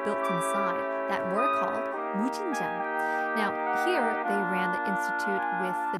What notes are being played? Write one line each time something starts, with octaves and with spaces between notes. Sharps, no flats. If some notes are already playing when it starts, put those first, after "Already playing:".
Already playing: A3 C#4 E4 G4
D6
D#6
A#3 D#4 G4
G#5
G5
F#5
A#3 D4 F4
G#5
A5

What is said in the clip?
built inside that were called mujinjang. Now, here they ran the institute with the